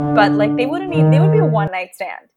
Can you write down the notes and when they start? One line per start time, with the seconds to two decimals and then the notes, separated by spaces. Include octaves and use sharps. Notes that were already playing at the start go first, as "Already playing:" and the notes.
Already playing: D3
0.90 D#3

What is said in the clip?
but like, they wouldn't need. They would be a one night stand.